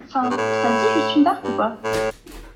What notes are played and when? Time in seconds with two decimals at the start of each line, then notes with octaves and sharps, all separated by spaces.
0.22 A2
0.30 G2
0.37 A2
1.44 G2
1.84 A2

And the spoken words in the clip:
Enfin, ça se dit juste une dark ou pas?